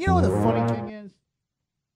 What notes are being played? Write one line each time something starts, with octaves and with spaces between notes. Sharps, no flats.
F2
F#2
G#2
A#2